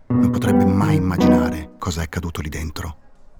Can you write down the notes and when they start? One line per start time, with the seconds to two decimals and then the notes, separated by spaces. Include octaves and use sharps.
0.10 B2
0.46 G3 B3
0.82 D#3
1.18 F#3 B3 D#4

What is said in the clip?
non potrebbe mai immaginare cosa è accaduto lì dentro.